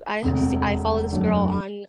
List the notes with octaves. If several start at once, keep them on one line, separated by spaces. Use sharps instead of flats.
E1 D2 C3
F#2 D3 F#3 A3 D4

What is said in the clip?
i see, i follow this girl on